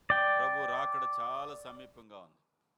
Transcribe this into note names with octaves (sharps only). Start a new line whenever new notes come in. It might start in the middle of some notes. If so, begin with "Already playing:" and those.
D5 G5